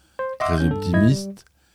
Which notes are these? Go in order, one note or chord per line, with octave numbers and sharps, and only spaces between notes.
C5
D#5 E5 F#5 C6 D6 E6
B3 C#4 G6
G2 A4
D#2 G#2 E4 D#5 G#6
G3